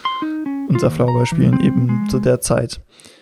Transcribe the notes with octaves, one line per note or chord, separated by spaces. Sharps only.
C6
D#4
C#4
F4
D#2
A#5
E3
C4
G#3